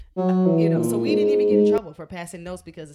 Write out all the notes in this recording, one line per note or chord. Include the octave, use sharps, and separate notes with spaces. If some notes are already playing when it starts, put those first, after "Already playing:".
F#3
E3
A#2
G#2
G#2